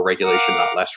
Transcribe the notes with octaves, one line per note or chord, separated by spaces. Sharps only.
A#4 F5 F#5 A#5 D6